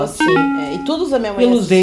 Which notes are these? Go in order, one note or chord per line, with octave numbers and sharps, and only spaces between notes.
D#4
F#4
C#4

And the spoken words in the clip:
você. É, e todos da minha mãe Pelo assistia.